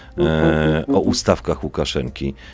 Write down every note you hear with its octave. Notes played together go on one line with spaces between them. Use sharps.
F3
E3
D#3
C#3
B2